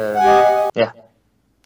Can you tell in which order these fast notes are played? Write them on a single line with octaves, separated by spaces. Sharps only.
F#5 G#5 G4 D#5